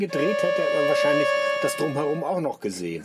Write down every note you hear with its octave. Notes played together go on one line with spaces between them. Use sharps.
C#5 D5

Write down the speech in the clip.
gedreht hätte, hätte man wahrscheinlich das drumherum auch noch gesehen.